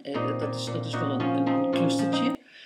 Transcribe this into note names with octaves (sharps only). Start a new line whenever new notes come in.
A#2 C4 D#4
A#2
A#2
A#2 D#4 F#4
F3 C#4 F4
F3 C4 D#4
A#2 C#4 F4
F3
C4 D#4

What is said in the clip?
Eh, dat, is, dat is wel een, een, een clustertje.